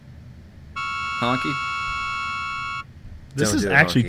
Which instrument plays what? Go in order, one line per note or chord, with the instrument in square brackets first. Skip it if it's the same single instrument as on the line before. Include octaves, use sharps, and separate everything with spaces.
[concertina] C#6 E6 F6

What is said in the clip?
Honke. This Don't is do it, actually Honke.